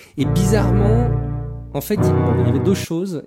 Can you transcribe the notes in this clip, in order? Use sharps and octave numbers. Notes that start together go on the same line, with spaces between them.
A#1 D3
F#2 B2 D#3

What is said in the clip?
Et bizarrement, en fait, bon, il y avait deux choses.